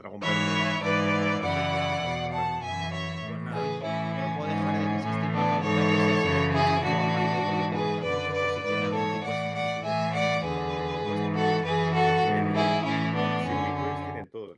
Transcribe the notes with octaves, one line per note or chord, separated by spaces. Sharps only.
G#2 E3 C#5 E5
G#2 E3 B4 D5
F#2 C#3 E3 D5 F#5
E2 B2
F#5 A5
F#2 E3 E5 G#5
C#5 E5
A2 E3
G#4 B4
A2 E3 C#4 E4
C#4
G#2 E3 C#4
A2 E3
B3 D4
G#2 E3 A4 C#5
F#2 C#3 E3
E4 G#4
A2 E3 D4 F#4
G#2 E3
G#4 B4
F#2 D3 B4 D5
B4 D5
G#2 E3 B4 D5
A4 C#5
A2 E3 D5 F#5
D5 F#5
A2 E3 E5 G#5
D5 F#5
E2 D3 G#4 B4
G#2 E3
F#4 A4
F#2 E3 G#4 B4
F#4 A4
G#2 E3
E4 G#4
A2 E3 C#4 E4
B3 D4
F#2 D3 C#4
C#4